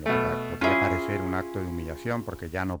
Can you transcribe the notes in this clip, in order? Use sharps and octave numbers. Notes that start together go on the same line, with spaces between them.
B2 A3
C#4 E4 F4 G#4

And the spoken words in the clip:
lo que podía parecer un acto de humillación, porque ya no